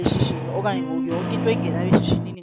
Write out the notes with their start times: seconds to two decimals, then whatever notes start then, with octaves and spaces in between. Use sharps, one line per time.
0.02 C3 D#3 B3 A#4
0.72 C4
1.10 A#2 F3 A3 B3 C4 D#4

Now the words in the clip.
ishishini okanye ngoku yonke into engenayo eshishinini